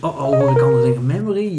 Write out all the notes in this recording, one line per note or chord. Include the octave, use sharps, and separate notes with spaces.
E5
D#5
C#5
A#5
A#4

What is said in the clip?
Oh, oh, hoor ik anderen denken. Memory?